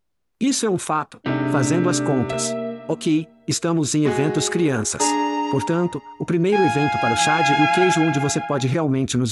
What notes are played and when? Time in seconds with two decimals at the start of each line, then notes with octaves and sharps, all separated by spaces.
1.26 C3 A3 D4 D#4 G#4
2.30 A#3 E5
4.05 G#3 F#4 G#4
5.00 D4 G#4 A#5
6.54 F5 G#5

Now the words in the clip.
Isso é um fato, fazendo as contas. Ok, estamos em eventos crianças. Portanto, o primeiro evento para o Chad e o queijo onde você pode realmente nos